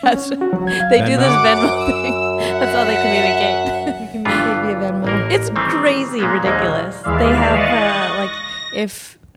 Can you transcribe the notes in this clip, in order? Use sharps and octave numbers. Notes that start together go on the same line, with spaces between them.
C#4
F#4
F#3
G#6
F5
F#2 F#5 D6
E6
E5 F#5
G1 G2 D3 E3 B3 F4
A1 A#3 A#4
D#3 E3 G3 A3 C4
A#2 G#3 A#3 B3
A#1 D#2 F#3 G#3 A#3 D#4
D#2 E3 G#3 D5 E5 F5
D#5 C#6 D#6 F#6 A6
A#6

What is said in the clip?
yes, they do this Venmo? Venmo thing. That's how they communicate. We communicate via Venmo. It's crazy ridiculous. They have uh, like if